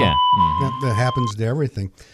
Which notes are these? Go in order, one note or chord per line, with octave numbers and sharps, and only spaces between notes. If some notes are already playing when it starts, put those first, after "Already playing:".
Already playing: B5
C6